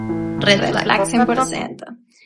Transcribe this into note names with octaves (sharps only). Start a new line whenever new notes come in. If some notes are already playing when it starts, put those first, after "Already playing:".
Already playing: A2
E3
C#3
E3
E3 G3
B3
E3
C4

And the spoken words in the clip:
Red, Red flag. flag 100%.